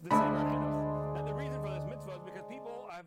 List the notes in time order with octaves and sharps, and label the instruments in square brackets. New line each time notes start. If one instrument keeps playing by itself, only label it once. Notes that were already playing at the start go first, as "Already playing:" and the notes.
[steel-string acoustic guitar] D2 [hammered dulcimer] G#3 D4 C5 [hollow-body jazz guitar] E5 B5